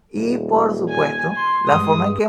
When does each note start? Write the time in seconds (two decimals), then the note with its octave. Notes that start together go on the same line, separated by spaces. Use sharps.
0.16 D#1
0.89 G#5
1.36 C6
1.67 G2 G#3 D#6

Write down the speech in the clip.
y, por supuesto, la forma en que